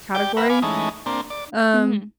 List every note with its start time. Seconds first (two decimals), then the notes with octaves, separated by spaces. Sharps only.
0.15 G4 D5 G5
0.37 A#4 B4 E5 F#5
0.50 F5 G#5 B5 D6
0.62 E3 G#3 A3 C#4 D#4
1.06 A#3 C4 D4
1.30 D5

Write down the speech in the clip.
category. Um Mhm.